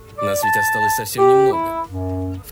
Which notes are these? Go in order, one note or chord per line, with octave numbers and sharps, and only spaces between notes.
D5
A5
G4
E4
F#2